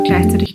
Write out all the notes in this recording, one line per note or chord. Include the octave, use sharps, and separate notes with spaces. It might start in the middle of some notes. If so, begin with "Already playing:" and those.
Already playing: D4 G4 G5
F2
A3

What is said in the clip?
gleichzeitig